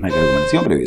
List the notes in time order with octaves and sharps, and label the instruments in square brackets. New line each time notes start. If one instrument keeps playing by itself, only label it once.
[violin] C5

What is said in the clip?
marca recomendación previa